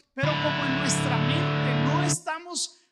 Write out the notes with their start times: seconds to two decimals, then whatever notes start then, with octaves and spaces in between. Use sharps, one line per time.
0.24 D3 E4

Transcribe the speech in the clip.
pero como en nuestra mente no estamos